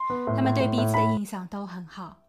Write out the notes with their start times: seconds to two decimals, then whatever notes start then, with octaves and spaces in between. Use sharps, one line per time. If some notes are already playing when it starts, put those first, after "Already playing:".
Already playing: C6
0.10 B3
0.27 A2
0.44 A2
0.60 A2
0.78 A2
0.94 A2 B5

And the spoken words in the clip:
他们对彼此的印象都很好。